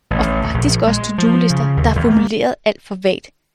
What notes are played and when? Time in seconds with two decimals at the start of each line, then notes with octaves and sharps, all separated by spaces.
0.11 A1
0.41 D2
0.54 A#1
0.87 G#3
1.18 F3
1.50 C#3
1.77 D#2
1.95 E2
2.09 A#3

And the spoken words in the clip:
og faktisk også to-do-lister, der er formuleret alt for vagt